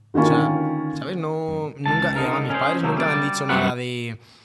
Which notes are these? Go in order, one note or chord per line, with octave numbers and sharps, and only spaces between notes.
D3 D#3 A#3 C#4 F4
C#2 A5
D3 D#4 A#4
C#4 G#4 C5
C3 F#3 A3 A#3
G3 D5
F#2 G3 C4 F#4 B4 F#5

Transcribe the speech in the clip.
O sea, ¿sabes? No, nunca, y además mis padres nunca me han dicho nada de,